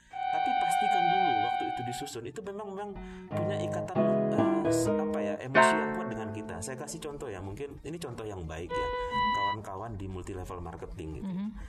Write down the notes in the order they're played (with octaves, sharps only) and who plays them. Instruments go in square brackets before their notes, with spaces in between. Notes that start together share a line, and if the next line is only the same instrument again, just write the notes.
[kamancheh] F#5 G5
[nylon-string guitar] F#3
G#2 D#3
C#3 E3 G#3 B3 E4 F#4
G3 D4 E4 F4 G4 F5
D#2 A#2 E4 B4
G#3 D#4 A#4
[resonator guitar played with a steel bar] A3 F#4 C5 E5 A#5
[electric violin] B4
B5